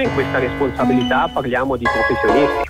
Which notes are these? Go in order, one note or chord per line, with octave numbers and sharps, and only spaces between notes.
F#1
B3
F#7
C#5 G#5 C6 G#6 B6
D4 F4 A4 B4 C#5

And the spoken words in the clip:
in questa responsabilità, parliamo di professionisti.